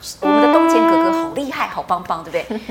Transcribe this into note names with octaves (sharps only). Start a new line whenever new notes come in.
D4
E4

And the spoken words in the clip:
我们的东碱哥哥好厉害，好棒棒，对不对？